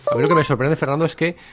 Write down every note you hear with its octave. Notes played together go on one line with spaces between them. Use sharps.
D5
A#4
G#4
C6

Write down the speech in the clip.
A mí lo que me sorprende, Fernando, es que